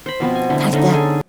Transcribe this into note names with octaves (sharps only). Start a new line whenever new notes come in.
C5 B5
B2 F3 B3 C4
G#5
D3 A3 E4
D3 A3 C#4 D#4
G#4 A4 G#5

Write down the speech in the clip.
Tenk det!